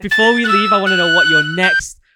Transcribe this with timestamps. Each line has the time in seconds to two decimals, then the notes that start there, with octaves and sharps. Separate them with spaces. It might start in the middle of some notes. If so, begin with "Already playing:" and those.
0.11 A6
0.44 F#6
0.49 E6
0.86 F#6
1.63 G6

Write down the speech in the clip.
Before we leave, I want to know what your next